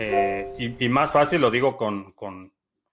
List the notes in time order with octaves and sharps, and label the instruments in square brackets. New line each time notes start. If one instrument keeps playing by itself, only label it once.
[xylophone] G4 C5 F5